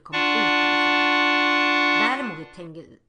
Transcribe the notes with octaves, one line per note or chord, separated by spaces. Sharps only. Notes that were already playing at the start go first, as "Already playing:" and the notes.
D4 F4 D5 F#5 A5 C#6